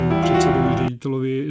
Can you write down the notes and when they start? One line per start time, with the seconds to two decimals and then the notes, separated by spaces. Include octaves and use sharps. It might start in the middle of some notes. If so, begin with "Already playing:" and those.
Already playing: E2
0.10 G3 E4
0.23 F4
0.29 G3
0.34 F#4
0.46 G#1 F#4